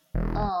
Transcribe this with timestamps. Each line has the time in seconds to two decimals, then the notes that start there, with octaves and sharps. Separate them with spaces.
0.14 E1